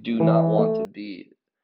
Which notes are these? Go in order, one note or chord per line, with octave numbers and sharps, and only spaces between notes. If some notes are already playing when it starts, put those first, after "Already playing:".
E3
A3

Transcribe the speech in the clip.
do not want to be